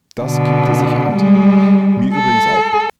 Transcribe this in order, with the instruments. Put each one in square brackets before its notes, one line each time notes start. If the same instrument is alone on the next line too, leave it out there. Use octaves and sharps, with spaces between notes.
[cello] B2 D3
G3 G#3
A4